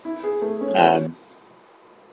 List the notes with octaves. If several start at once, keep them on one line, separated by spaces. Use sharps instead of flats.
E4
G#4
A3
C#4
F#4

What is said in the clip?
Um,